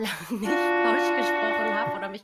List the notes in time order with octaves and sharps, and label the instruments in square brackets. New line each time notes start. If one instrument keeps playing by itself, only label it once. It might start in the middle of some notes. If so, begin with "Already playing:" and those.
[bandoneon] D4 [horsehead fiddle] F4 [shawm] F#4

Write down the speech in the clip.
lang nicht Deutsch gesprochen habe oder mich